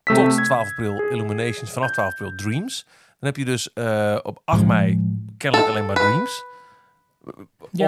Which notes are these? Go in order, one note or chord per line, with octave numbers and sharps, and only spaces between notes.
C3 A3 E6 B6
G#6
G#4
G6
A2 F3 G#3
A4
B4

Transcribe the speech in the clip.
tot 12 april Illuminations, vanaf 12 april Dreams. Dan heb je dus eh, op 8 mei kennelijk alleen maar Dreams. Ja.